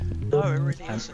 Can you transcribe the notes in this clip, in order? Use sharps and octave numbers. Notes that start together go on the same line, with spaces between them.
F2
E2
G#2
D3
C#3